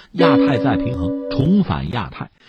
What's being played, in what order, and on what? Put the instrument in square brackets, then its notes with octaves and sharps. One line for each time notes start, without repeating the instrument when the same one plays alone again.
[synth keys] C#4 B4 D5